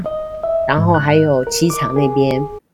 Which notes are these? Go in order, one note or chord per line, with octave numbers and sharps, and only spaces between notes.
D#5
E5
G#2
F#6
A#4
D6
G#4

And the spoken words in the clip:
嗯、然后还有机场那边，